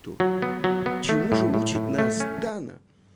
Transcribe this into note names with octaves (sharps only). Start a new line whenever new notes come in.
F#3
B3
F#3
B3
A3
A2
A2
A2
A3
C#4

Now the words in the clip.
Тору. Чему же учит нас Тана–